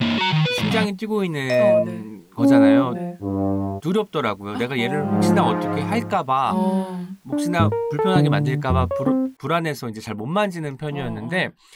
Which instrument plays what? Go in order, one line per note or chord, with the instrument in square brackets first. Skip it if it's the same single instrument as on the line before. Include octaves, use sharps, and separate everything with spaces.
[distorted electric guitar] E3 A#3
F#4 A#5
D#3
B4
A2 E3
F#3 C4
[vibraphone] D#5
[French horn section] C#4
F3
G2
[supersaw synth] G#2 F3
[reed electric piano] D4
G#2
A#4
A4
D3
F2
C#5
C4